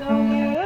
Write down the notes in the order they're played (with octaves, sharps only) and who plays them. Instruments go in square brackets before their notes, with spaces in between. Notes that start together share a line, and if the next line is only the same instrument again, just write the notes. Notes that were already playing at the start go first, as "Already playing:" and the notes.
[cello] A3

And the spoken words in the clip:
nowhere